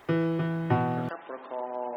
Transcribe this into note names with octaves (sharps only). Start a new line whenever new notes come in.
E3
E3
B2